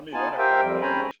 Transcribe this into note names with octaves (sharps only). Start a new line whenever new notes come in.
B3 D#4 F4 G#5 A5
G4 A#4 C5 E5 F5 G5
F2 G3
C4 C#4 C5 G#5 A#5 B5